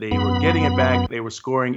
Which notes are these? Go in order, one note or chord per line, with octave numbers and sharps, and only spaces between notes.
F#2 B3 B5